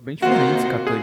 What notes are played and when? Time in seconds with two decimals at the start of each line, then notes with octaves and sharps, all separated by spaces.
0.22 C3 D#3 A#3 F4 F#4 C5
0.87 G#4